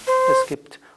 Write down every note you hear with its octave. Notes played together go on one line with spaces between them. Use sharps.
C5